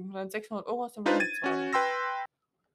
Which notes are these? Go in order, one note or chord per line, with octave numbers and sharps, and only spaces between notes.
D4 D#4 F4 B4 C5
G#6 A6 D#7
C#4 F#4
B4 G5 C6 E6 A#6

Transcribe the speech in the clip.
Und wenn du dann 600 € hast, dann wäre ich noch 200.